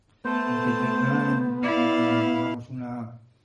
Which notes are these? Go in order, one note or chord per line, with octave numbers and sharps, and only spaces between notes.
A3 B3 C5 A5
E4 D5 F5